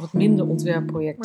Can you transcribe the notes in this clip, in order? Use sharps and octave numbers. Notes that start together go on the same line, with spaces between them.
D#3 A3 A#3 D#4 F4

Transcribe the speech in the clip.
wat minder ontwerpprojecten.